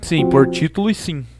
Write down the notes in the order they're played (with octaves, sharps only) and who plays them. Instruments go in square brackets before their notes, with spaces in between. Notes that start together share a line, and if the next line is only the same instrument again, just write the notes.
[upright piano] F3 C4 F#4